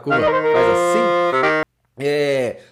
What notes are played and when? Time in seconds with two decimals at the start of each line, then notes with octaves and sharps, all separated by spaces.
0.10 D#3 F5
0.22 D#5
0.27 A#4
0.32 C5
0.44 A#4
0.55 F3
1.32 C3
1.42 D#3 G4